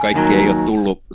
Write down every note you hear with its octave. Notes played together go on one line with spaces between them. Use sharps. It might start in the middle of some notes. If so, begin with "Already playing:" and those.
Already playing: G#5
D#2 D#3 F#3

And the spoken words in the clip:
kaikki ei ole tullut,